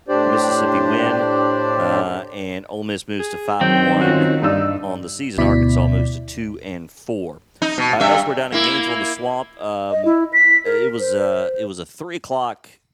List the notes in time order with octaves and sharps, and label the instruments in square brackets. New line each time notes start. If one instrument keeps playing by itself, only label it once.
[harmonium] A2 D4 G4 C5 D5
[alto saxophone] G#4
[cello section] D#3 [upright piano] F#3 [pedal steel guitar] C4 [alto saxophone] G5
[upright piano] C#4 F4 [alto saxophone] F#4
[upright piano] G2 D5 E6 [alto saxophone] D#4
[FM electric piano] D2 B2 E4 D5 B6
[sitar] D#4
B2
G2 E5
A#3 E4
[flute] D#5
E4
B6
A#4
C5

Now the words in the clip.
Mississippi win, uh, and Ole Miss moves to five and one on the season. Arkansas moves to two and four. Uh, elsewhere down in Gainesville in the Swamp, um, it was uh, it was a three o'clock